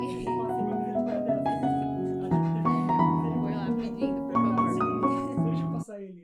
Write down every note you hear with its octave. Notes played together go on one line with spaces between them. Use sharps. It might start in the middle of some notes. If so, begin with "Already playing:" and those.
Already playing: B2 B3 B5
B2 A#5
F#5
G#3
F#5
B3 E5
D#5
C#3 E5
G#5
C#3 F#5
F#3
E3 A#5
B3 C#6
A#5
E3 B5
B3
A#3
C#4
A#2 C#6
C#6
F#3
D#6
C#4 C#6
E3